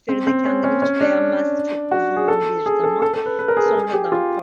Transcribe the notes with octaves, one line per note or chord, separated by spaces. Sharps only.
C4
C4
C#4
C#4
C#4
D4
F#4
G#4
A4
G#4
A4
A4
A4
B4
B4
A#4
G#4
A4
G#4
G4
F4